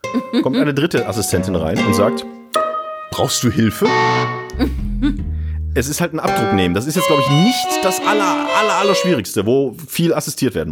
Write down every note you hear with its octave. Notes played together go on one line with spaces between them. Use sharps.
C5
F#4
F#2
A#3 G4 C5
D#5
B2 F#4 A4
C2
E1
D#2
G3
C#5 C6
F#5
D#4 F#4
D4 E4
C5 E5
B4 C#5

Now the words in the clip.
kommt eine dritte Assistentin rein und sagt, brauchst du Hilfe? es ist halt ein Abdruck nehmen. Das ist jetzt, glaube ich, nicht das aller, aller, aller Schwierigste, wo viel assistiert werden